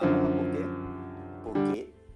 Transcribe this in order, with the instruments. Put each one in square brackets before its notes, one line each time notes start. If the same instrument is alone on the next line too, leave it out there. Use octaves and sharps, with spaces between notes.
[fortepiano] F#2 D3 F3
D3 G3